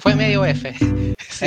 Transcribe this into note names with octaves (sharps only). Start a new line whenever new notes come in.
G#1 D3 B3 C4
B1 G2 B2 D4